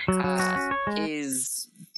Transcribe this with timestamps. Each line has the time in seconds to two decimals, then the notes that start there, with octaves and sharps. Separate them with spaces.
0.08 F#3
0.24 F#3
0.39 F#4
0.56 C#4
0.71 C#5
0.87 G#3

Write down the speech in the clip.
uh, is